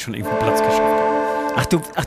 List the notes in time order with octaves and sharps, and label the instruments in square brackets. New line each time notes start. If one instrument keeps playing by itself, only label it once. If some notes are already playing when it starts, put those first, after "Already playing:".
[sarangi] A3 [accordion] D4 C5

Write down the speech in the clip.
schon irgendwie Platz geschafft haben. Ach du, ach,